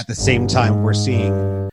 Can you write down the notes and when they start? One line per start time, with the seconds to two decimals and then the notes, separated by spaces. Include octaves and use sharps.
0.19 G1
0.57 G#2
1.10 G2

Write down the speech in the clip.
At the same time, we're seeing